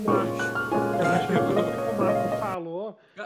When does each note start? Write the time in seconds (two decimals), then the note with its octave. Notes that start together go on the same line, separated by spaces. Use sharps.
0.08 A#2 G#3 C#4 F4 C#6
0.39 F#6
0.55 F6
0.71 A#2 G#3 C#4 F4 G#5
0.93 F5
1.04 F5
1.14 F#5
1.36 A#2 G#3 C#4 F4 F5
1.56 D#5
1.78 C#5
1.99 A#2 G#3 C#4 F4 C#5
2.09 D#5
2.15 F5
2.32 D#5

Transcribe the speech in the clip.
Mar- propôs. Eu acho que pelo que o Marco falou,